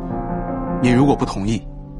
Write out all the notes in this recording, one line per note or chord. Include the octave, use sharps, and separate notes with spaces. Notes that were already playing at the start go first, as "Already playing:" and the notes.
Already playing: C3 F3
A#2
F3
C4
F3
A#2
F3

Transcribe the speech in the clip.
你如果不同意，